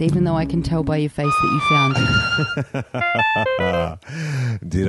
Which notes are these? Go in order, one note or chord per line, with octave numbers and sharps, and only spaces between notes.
G#1 C#2 D3 G3
C2 F3 C#4
C#4
D#6
D6
F6
F5
A5
C5
B4
C5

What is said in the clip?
even though I can tell by your face that you found it. did